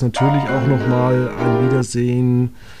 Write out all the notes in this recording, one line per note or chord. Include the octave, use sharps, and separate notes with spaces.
D5 D#5 F5 F#5 A#5 B5
A3 C4 F#4 F#6 C7
G#3 D#4 A#4
D4 E4 F4 G4 A#4 G5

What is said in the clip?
natürlich auch nochmal ein Wiedersehen